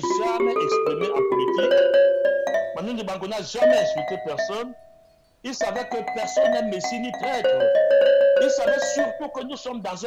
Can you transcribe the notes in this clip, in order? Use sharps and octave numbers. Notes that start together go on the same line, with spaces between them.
F4
F#4
F#4
G4
A4
A4
A#4
G#4
G4
F#4
F4
C5
B4
C#5
C5
C#5
D5
F5
E5
D#5
E5
F5
F#5
F5
E5
E5
F5
F#5
F#5
F#5
D#5
E5
F5
F#5
F5
F#5
F5
C5
C#5
D#5
C#5
C5
C#5
C#5
C5
D5
F5
E5